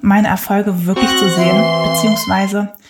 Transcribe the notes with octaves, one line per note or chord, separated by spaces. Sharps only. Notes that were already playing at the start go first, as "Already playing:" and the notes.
C4 F#4 C#6 F#6 A#6
E3 E5 C6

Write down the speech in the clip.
meine Erfolge wirklich zu sehen, beziehungsweise